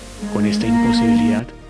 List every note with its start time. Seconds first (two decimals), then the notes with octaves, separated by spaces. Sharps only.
0.19 G#3
0.65 A#3